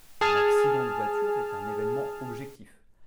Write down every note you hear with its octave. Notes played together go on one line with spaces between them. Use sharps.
G#4 A5 F6